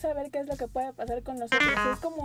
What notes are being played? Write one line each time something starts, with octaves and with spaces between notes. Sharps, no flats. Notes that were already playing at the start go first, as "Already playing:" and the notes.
C4
D4
C#4
G#3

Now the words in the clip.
saber qué es lo que puede pasar con nosotros. Es como